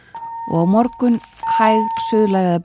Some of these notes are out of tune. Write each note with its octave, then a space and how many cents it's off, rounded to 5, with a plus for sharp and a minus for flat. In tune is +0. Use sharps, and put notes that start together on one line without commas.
A#5 -25
A#5 -45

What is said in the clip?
Og á morgun hæg söðlægaða